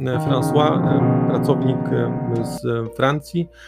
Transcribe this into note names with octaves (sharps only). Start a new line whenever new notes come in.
D#3
C#3
D#3
B2
C#3
F3
D#3
C#3
B2